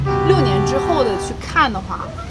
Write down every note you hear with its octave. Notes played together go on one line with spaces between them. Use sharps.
B2 G4